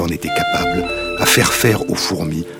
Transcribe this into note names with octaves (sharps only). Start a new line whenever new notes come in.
F5
E6